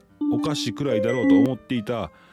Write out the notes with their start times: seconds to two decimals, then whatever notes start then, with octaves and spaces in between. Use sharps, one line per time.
0.21 D4
0.91 C5
1.08 B6
1.23 C#4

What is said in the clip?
お菓子くらいだろうと思っていた